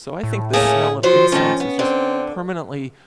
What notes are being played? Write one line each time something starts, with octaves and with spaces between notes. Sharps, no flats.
A2
A3 A#3 C#4 G#4
F3 F#3 C5
D#3 A3 C#4
B3
D3 C4